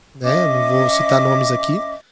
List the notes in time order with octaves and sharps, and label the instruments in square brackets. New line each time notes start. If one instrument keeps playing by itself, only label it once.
[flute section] C#4 D#5 E5 D6